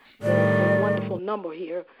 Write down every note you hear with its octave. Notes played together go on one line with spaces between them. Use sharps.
A2 D#3 G3 D5